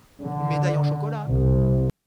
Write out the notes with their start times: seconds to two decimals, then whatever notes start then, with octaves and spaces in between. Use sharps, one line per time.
0.22 D3
1.27 C2